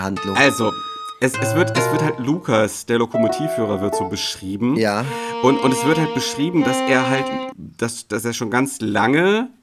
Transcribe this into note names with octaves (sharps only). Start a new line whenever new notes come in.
A4 D#6
A2 C5 F#6
B2 F4 A#4
E5
F#4
A4
A#3
C4